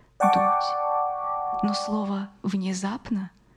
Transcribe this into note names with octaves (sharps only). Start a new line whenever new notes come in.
D5 F#5 G5 A5 C#6 D6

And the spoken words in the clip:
дуть. Но слово «внезапно»